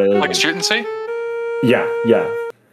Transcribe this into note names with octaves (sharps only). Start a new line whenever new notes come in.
F#4
G4
G#4
A4
A#4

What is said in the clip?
is. Like a shoot and see? Yeah, yeah.